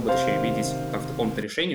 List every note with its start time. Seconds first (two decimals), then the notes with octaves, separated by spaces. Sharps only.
0.08 C3 C5 F5
0.27 D#3
0.45 C3
0.63 C3
0.81 C3
0.99 D#3
1.17 C4